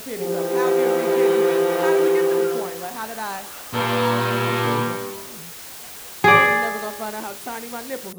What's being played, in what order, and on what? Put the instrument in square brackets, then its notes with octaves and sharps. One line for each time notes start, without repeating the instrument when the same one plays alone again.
[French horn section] E3 F3 G4
[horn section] G2 [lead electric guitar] A#2
[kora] G#4 D5